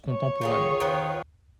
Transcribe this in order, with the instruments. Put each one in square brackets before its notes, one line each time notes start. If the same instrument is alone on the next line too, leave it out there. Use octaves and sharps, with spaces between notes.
[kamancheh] C#5
[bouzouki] D#3 F4 G#4
D#3 F3 B3